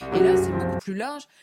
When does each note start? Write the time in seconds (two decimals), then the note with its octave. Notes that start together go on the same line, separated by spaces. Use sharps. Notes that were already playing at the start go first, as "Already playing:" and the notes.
Already playing: C2
0.11 C3 F#3 C#4 F#4
0.32 F#1
0.52 F3 C4